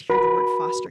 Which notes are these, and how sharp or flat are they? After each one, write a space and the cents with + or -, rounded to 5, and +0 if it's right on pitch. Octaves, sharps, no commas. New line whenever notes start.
F#4 +0 A#4 +45 B5 +0